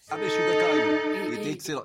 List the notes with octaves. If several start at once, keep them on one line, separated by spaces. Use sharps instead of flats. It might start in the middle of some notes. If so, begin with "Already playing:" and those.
D#4 A4